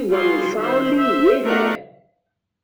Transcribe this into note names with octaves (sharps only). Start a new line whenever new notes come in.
G3 F4 F#4 G#4 C6
D#3 C5 E5
C5 E5
A3 B3 A#4 D5 F#5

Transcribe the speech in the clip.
वंशावली ये है,